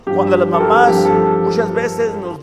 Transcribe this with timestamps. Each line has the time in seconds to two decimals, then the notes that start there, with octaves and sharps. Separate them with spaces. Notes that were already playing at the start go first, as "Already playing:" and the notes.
0.07 G2 F3 G4
0.54 A4
0.60 G4 A#4
0.87 G2 F3 G4
1.05 A4